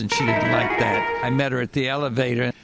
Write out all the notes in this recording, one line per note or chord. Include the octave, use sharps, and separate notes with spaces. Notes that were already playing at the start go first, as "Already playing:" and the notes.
A#4
A4
E4
D#4
E4
F4
F#4
G#4
A#4
A#4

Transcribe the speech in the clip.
and she didn't like that. I met her at the elevator.